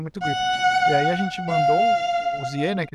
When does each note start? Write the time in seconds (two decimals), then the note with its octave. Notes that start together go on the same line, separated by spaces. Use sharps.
0.22 F#5
1.49 F5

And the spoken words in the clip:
muito grip. E aí a gente mandou o Uzier, né? Que